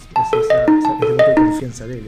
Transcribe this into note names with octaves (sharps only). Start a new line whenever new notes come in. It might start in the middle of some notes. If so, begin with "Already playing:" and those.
A5
A4
D#5
D#4
A5
A4
D#5
D#4